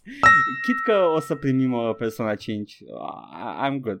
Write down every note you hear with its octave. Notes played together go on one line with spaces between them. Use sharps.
E6 A#6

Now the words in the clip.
Chit că o să primim uh, Persona 5, uh, I'm good.